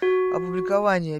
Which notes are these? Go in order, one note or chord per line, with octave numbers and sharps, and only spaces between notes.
F#4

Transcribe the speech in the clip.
опубликование